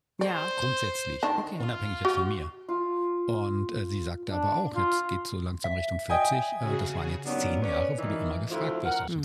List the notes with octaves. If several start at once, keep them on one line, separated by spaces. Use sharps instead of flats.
C5 D5
D#3 D4 A5
F4
F#4
F4
D4
F4
E5
D#5 G5 G#5
C#3 F#4 G#4
D#2 F#3 B3 C#4 D4
C#4 B4 C#5 D5
D#3 E3
D2 F3 E4
A#4 F#5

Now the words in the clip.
Ja. Grundsätzlich. Okay. Unabhängig jetzt von mir. Und äh, sie sagte aber auch, jetzt geht so langsam Richtung 40, äh, das waren jetzt zehn Jahre, wo du immer gefragt wirst aus dem mhm.